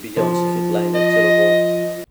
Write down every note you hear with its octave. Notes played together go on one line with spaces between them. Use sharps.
F3
D#5